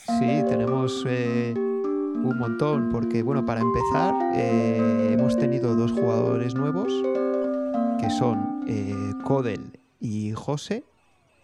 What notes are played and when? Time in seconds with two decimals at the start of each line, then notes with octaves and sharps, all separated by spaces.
0.08 A#3 F5
0.28 D5
0.37 G4
0.47 C5
0.67 C4 D6
0.96 C4
1.26 A#3
1.56 G4
1.84 D4 D6
2.15 A#3
2.31 F6
2.43 F4 D6
2.73 A#3
3.03 F4
3.31 A#3
3.61 G4 C6
3.81 A#5
3.91 C4
4.00 G5
4.20 F4 F5
4.40 C5
4.49 A#3
4.60 D5
4.79 A#3 C5
4.99 C5
5.09 A#3
5.19 D5
5.38 F4
5.68 A#3
5.97 G4 D5
6.26 C4
6.56 C4
6.85 G4
7.04 C5
7.15 C4 D5
7.34 D5
7.44 C4
7.54 D5
7.74 A#3 F5
8.03 D4 G5
8.33 C4
8.62 C4
8.92 C4
9.20 C4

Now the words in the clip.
Sí, tenemos eh, un montón, porque bueno, para empezar, eh, hemos tenido dos jugadores nuevos, que son eh, Codel y José.